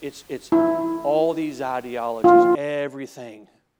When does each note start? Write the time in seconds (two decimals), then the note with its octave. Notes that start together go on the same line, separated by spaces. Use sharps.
0.52 E4
2.24 F4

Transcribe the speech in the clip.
it's, it's, all these ideologies, everything